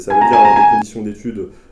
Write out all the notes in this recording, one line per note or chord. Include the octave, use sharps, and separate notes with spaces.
G#5
A#5
G#5
A#5
G#5